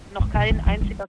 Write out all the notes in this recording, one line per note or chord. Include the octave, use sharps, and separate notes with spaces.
G#2
B2
D#3
F3
G3